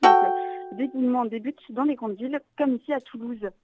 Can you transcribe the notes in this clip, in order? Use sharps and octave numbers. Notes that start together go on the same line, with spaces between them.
F#4 A4 G5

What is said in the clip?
Donc le déroulement débute dans les grandes villes, comme ici à Toulouse.